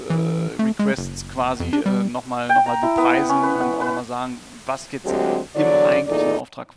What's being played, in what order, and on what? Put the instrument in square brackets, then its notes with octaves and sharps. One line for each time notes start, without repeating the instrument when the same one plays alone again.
[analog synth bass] E3
A3
G#3
F#1
F2
D4
G3
[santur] G5
A#5
E4
B3
F#5
C#4
B4
F#5
B4
[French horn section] D2 F#3 G#3 C4 G4
E2 D3 F#3 D5
E2 A#2 D#4 A4 D5